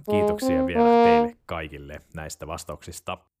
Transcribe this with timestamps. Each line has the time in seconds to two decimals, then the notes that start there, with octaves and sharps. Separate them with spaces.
0.08 G#3
0.42 C4
0.76 A#3